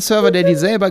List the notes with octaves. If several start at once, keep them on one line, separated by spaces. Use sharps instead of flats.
A#4
C#5